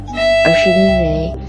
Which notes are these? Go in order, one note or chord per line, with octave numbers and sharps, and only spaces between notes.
E5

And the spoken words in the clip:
而是因为